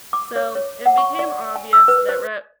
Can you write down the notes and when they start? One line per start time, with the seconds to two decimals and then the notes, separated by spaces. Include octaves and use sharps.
0.13 D6
0.36 C#5
0.55 C#5
0.86 F#5
0.98 C#6
1.19 D5
1.56 G#5
1.73 E6
1.88 B4
2.09 C5